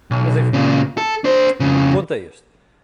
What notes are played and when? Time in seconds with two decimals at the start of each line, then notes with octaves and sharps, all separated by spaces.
0.11 B1
0.53 A#2 C#3
0.98 A4
1.24 D4 C5
1.60 F2 C#3